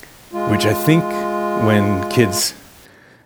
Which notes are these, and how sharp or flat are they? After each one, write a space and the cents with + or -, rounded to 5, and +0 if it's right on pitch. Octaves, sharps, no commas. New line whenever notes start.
G#3 +0 F4 +0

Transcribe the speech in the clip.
which I think when kids